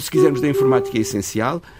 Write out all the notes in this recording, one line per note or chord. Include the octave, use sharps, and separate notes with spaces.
F#4
G4